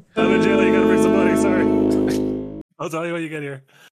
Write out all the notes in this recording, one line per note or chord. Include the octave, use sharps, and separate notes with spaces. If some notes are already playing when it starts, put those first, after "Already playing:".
G#1 A3